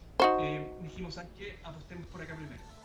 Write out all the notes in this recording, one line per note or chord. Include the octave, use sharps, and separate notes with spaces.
D#4 F#4 C5